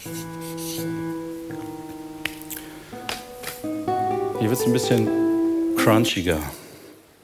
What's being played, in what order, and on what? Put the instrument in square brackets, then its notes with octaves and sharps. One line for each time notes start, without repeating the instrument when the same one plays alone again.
[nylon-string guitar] E3
E3
D#3
B3
D#4
F#4
G4
B4
A4
G4
E4
C4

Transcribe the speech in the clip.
Hier wird es ein bisschen crunchiger.